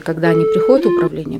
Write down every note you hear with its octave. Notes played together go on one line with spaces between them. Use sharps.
A4
D#4
F4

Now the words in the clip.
когда они приходят в управление